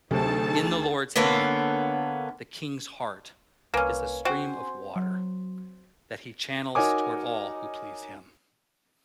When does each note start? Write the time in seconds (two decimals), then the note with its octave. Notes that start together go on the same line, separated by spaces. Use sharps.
0.11 D2 C3 F#3 D#4 G#4 A4 A5
1.16 D3 A#3 B3 C#4
3.74 C2 A#3 C#4 B4 G#5
4.25 C4 F#4 C5 G#5 C6
4.96 F#3
6.75 D#4 F#4 A#4 C#5 G#5 D6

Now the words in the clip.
In the Lord's hand, the king's heart is a stream of water that he channels toward all who please him.